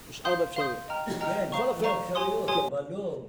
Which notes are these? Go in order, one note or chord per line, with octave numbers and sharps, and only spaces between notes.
F5 C6 D#6 G6
F5 C6 D#6 G6
D#5 G5 A#5 F6
D#5 G5 A#5 F6
C5 F5 A#5 C#6
C5 F5 A#5 C#6
G4 C#5 G#5 C6 D#6
G4 C#5 G#5 C6 D#6